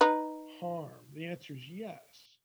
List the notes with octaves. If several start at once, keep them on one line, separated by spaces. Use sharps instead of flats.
D#4 B4